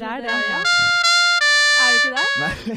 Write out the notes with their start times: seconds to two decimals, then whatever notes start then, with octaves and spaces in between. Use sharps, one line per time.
0.27 C#5
0.65 F5
1.03 F5
1.41 D5
2.17 C#5